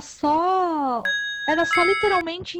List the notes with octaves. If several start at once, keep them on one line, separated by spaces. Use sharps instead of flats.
G#6
E6 C7 C#7